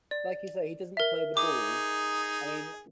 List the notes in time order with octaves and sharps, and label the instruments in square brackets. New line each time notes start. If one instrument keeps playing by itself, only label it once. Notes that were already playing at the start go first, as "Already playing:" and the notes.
[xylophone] D5
A#4 E5
[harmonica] D#4 G#4 [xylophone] D6